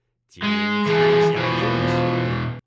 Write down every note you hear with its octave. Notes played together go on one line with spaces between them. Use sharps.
G#3
E3 F3 G#4
B2 E3 F3